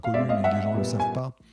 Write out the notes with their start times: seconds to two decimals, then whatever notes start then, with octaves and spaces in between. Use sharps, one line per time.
0.04 F5
0.14 B2 G#3 C4 D5 E5
0.29 D#5 F5
0.44 E5 F#5
0.74 A#2 G3 B3
1.00 G#5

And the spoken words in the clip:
connues, mais les gens ne le savent pas.